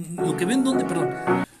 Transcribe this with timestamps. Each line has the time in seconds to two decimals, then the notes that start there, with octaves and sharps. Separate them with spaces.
0.18 C#3 F#3 A3 C#4 F#4
0.72 E3 G#3 C#4 F#4
0.99 F#4
1.27 B2 F#3 C#4 F#4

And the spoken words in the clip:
Lo que veo en dónde, perdón.